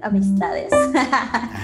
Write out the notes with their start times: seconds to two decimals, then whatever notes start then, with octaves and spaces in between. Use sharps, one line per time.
0.11 G3
0.41 G4
0.72 C4 D5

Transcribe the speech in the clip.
amistades.